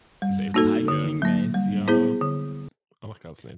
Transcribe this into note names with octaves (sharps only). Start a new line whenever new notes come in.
G3
A#3 D#4 F#4 A4
D3
F#3 A#3
G3
B3 E4 G#4 C5
D3